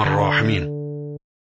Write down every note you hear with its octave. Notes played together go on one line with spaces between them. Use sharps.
D3